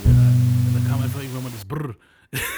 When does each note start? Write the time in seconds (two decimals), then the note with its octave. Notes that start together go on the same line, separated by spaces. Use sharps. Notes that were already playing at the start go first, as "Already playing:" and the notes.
0.05 G2 B2